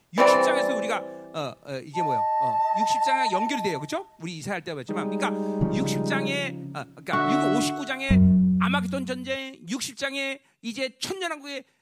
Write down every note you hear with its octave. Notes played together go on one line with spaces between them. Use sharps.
E3 G3 C4 D5
D#5 A5
G3 G#3 D#4
C#3 F3 C#4
D3 F#4 E5 F#5
F#2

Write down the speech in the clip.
60장에서 우리가, 어, 어, 이게 뭐요? 어, 60장에 연결이 돼요. 그죠? 우리 이사할 때 봤지만. 그러니까 60장에, 어, 그러니까 59장에 아마겟돈 전쟁, 60장에 이제 천년왕국의